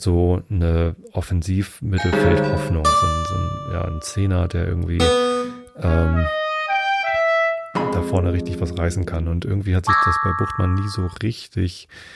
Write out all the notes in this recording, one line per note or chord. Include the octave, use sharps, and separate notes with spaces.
F5 G#5 G6
D3 G3 G#3 D#4 G#4
B5
D5
B3
C#4
D#5
G5
E5
F2 G#3 B5
A5 C#6 D6 E6 G#6 A#6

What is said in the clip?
so eine Offensiv-Mittelfeld-Hoffnung, so ein, so ein, ja, ein Zehner, der irgendwie ähm, da vorne richtig was reißen kann. Und irgendwie hat sich das bei Buchtmann nie so richtig